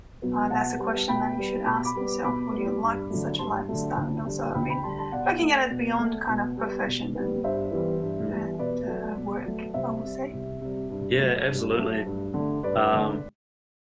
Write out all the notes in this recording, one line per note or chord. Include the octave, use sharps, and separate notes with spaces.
B2 F#3 B3
B2 F#5 A5
G3 B3
B2 G5 B5
G3 B3
B2 B5 D6
B5 D6
G3 B3
B2 B5 D6
G3 B3
G2
D3 F#3 A3
G2 A5 C6
D3 F#3 A3
D2
D3 G3
D2 G5 B5
G5 B5
D3 G3 A5 C6
A5 C6
B2 D5 F#5
A3
B2
A3
B2
G3 B3
B2
G3 B3
G2 C5 E5
E3 G3 B3
G2
E3 G3 B3
B2 B4 D5
F#3 A3
B2
F#3 A3
C2 C5 E5
C3 G3
C2
C3 G3
G2
F#3 A3
G2
F#3 A3
G2
D3
A3
G2 B4 D5
D3 A3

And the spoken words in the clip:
uh, that's a question that you should ask yourself would you like such a lifestyle and also i mean looking at it beyond kind of profession and Mm. uh, work i would say Yeah, absolutely. Um,